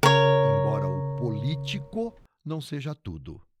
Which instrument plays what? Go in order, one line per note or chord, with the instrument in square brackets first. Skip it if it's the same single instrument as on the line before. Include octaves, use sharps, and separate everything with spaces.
[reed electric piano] C#3 [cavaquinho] A#4 C#5